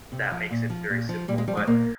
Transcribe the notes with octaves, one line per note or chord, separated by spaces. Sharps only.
C3
F3
A#2
F3
A#2
F3
A#2 G3
G#3
F3 G3
G#3
A#2 A#3